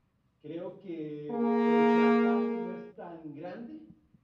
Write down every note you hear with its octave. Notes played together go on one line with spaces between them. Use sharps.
A#3 G#4